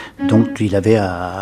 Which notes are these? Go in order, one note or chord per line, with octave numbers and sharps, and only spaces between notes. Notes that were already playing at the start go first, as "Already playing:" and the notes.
C#4